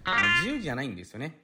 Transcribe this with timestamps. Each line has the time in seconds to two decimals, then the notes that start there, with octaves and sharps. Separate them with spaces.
0.07 F#3
0.13 A#3
0.18 G4
0.23 F4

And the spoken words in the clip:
その自由じゃないんですよね。